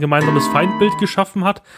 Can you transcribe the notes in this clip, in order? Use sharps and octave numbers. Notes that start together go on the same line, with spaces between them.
D#3 A3 C4 D4 G4 B5